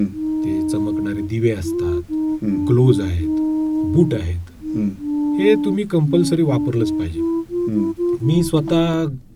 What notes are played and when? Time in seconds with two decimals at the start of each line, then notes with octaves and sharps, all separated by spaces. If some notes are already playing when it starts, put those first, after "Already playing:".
0.11 D#4
1.64 E4
1.74 F4
2.09 D#4
2.45 D4
2.81 D4
3.18 D#4
4.61 D#4
4.97 D4
6.06 C#4
6.42 D4
6.78 D#4
7.14 E4
7.50 F4
7.74 E4
7.98 F4
8.22 E4
8.58 E4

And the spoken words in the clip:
ते चमकणारे दिवे असतात. ग्लोज आहेत बूट आहेत. हे तुम्ही कंपल्सरी वापरलंच पाहिजे. मी स्वतः